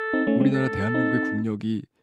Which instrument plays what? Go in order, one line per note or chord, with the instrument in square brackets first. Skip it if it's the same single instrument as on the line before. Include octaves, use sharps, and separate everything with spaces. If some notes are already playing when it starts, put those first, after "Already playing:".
Already playing: [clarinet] A4
[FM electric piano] C4 D#4
A3 C#4
G#3 C4
[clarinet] A4
[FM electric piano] C4 D#4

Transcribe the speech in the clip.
우리나라 대한민국의 국력이